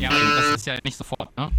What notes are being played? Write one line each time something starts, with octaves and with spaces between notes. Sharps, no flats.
D3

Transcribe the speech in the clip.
Ja, aber das ist ja nicht sofort, ne?